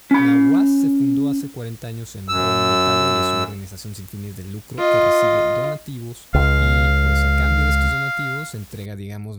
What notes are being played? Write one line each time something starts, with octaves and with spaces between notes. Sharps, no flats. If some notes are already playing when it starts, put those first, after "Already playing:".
C#4 B5
F#2 E6
F4 D#5
C#2 F5